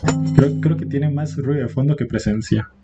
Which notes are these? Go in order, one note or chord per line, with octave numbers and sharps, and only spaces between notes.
G2 D#3 F3 C4